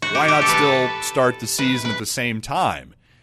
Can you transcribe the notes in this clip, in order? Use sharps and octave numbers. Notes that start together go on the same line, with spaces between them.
F#4
G4
G4
A4
B4
A4
B4
B4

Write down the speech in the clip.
why not still start the season at the same time?